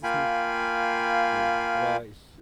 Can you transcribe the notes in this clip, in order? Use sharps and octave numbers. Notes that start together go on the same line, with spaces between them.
A#3 F4 F5 G5 G#5 B5